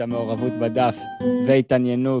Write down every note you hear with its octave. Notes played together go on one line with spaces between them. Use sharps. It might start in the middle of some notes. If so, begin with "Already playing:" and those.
C4
D#4
D#4
G5
B3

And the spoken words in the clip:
המעורבות בדף והתעניינו,